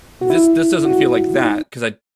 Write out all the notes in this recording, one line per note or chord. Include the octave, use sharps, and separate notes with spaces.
F#4
E4
F#4
D#4